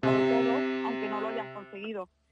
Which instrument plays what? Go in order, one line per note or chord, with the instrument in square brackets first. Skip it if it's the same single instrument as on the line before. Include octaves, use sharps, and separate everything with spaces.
[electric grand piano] C3 E5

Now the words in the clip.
dado todo, aunque no lo hayas conseguido.